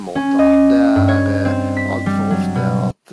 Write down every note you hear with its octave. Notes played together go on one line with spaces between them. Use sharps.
C#4
D#5
G2
C#5
C4
B6
G3
F#3
B2